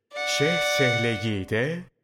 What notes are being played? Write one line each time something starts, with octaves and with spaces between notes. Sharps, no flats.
D5 F#5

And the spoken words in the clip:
Şeyh Sehlegi de